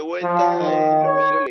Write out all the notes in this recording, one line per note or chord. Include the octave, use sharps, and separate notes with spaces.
F3
D#3
C#5